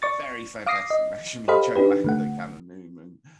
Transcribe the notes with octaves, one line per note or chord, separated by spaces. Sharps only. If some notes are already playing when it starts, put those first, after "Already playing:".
D5 C#6 A6
F5 D6 D#6 A#6 C7
D#5
G4 A4 C5 D#5 F5 B5
D4 D#4 G4 B4
D3 A3 F#5